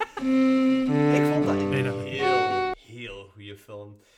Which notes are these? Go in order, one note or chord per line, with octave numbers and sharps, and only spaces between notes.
C4
D3
G2
F#4